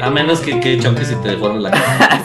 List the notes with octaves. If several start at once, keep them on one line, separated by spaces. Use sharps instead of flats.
G#4
E3
C#3
F4
A#2
D3
G2
E4
G#4
G3
C3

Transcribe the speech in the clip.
A, a menos que, que choques y te deformes la cara.